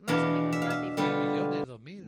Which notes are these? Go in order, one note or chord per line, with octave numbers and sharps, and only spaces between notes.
E2 B2 B3 D4 F5
E5
F5
E5
D3 G3 B3 F4